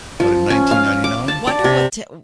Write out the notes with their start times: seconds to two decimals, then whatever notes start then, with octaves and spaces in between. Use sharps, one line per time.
0.20 F3
0.50 C#4
0.71 F5
1.04 D6
1.28 A5
1.47 D5
1.64 C3